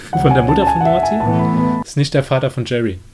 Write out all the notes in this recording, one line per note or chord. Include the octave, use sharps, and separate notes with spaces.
C#2 C#3 F#3 F#5
G#5
A5
A5
G#5
F#5
E5
G#5
A2 E3 B3 A5
B5
B5